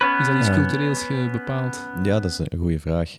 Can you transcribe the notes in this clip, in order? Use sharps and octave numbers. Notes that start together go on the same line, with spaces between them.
B3 C#4 B4